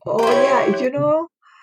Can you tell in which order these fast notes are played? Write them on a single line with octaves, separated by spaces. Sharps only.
G4 C5 E4 C#5